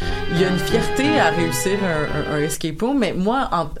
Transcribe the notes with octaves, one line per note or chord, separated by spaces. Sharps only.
F2 G4
G#4
G4
D3 F3
E2 G#4
B2 G#3
B2 B4
F#3 A3
D2 G4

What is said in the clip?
il y a une fierté à réussir un, un, un escape room mais moi en,